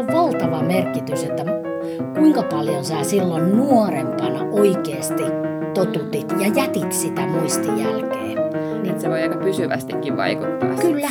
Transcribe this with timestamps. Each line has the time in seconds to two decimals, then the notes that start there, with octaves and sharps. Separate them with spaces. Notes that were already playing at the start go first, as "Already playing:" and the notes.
Already playing: C4
0.08 C3 E5
0.26 E3
0.34 E5
0.43 C3
0.60 C3 C#5
0.73 D#5
0.77 C3
0.86 E5
0.94 C3
1.12 E3 C5
1.29 E3 D#5
1.46 E3 D#5
1.63 E3 C#5
1.81 E3
1.99 C3
2.15 F#3 D#5
2.33 C4
2.41 C#5
2.50 A2
2.67 F#3 C5
2.85 A2
2.94 G#4
3.01 C4
3.19 C3 F#4
3.36 C4 E4
3.53 C3 E4
3.70 C3 D#4
3.88 D#3
3.97 E4
4.05 G#3
4.12 E4
4.23 D#3 F#4
4.39 D#3 F#4
4.57 C4 E4
4.74 D#3 E4
4.92 D#3
5.00 D#4
5.10 D#3 E4
5.21 D#4
5.26 D#3
5.44 D#3
5.61 D#3
5.78 A3
5.96 A3
6.12 D#3
6.29 F#3 E4
6.47 A2
6.56 D#4
6.65 A2
6.82 F#3
6.98 A2
7.17 F#3
7.34 C4 E4
7.51 A2 E4
7.68 A3 G#4
7.84 C4 A4
8.03 C4
8.11 C5
8.19 A2
8.36 D#3 D#5
8.54 D#3
8.71 A3
8.88 D#3 D#5
9.05 C4 F#4
9.22 D#3 E4
9.40 D#3
9.57 C3
9.74 C3
9.92 D#3 F#4
10.09 C3 E4
10.26 D#3 D#4
10.43 C4 E4
10.62 C3 F#4
10.78 C4 G#4